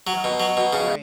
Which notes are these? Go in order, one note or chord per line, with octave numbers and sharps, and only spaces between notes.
F#3
B2
F#3
B2
C#3